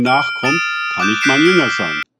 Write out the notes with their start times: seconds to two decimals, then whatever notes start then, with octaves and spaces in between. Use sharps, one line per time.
0.06 F6 D7
0.43 D#6 A6 D7 E7
1.00 D6 F#6 G6 E7
1.21 F#6 G6 B6 C7 D7 E7
1.45 F6 D7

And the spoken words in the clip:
nachkommt, kann nicht mein Jünger sein.